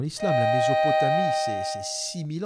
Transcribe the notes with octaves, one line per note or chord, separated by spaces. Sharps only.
D#5 G5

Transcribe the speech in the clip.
l'islam. La Mésopotamie, c'est 6000